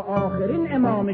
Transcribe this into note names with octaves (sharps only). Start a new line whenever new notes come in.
F2 C#3 F#3 D5 D6
B2 G3 A#3 C#4